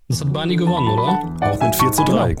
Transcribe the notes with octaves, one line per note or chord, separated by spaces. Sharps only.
E2
F#3
D3
E2 A5
B5
F#3 A5
B5
D3 F#5 A5
E2
G#2 D5 F#5
F#3 E5 G#5
G#2 A5 C#6
G#2 G#5 B5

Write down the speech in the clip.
Das hat Barney gewonnen, oder? Auch mit 4 zu 3, genau.